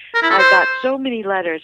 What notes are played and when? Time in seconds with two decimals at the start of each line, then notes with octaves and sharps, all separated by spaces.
0.14 A#4
0.22 E4
0.30 A4
0.38 C5